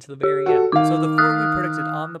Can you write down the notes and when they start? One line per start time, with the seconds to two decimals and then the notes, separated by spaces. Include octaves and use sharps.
0.23 G4
0.46 F#4 A4
0.72 D#3 F5 D6
1.18 D#6 F6 F#6